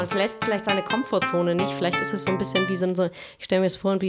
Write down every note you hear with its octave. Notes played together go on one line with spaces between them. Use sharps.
A3
A3
G#4
C5
C4
C#3
A4
C3
D5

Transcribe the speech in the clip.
man verlässt vielleicht seine Komfortzone nicht. Vielleicht ist es so ein bisschen wie so, ein, ich stelle mir es vor, wie